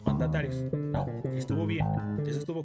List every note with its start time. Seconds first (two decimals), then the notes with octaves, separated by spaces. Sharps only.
0.07 C#2
0.20 D#2
0.43 C3
0.73 D3
0.94 F#1
1.07 A#2
1.24 C3
1.49 G#2
1.79 G#1
1.97 G#2
2.18 D3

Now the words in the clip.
mandatarios. ¿no? Uh -huh. Estuvo bien, eso estuvo